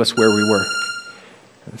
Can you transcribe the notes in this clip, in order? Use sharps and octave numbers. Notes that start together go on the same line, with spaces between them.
F6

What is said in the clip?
us where we were. And